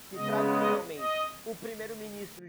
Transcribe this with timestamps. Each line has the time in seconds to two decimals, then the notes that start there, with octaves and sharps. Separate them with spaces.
0.16 C#3 G#3 B3 D#5
0.56 D#5
0.96 D#5